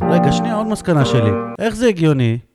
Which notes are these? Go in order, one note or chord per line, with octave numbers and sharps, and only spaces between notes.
A#2 F3 A#3 D4 G4
A#2 G3 A#3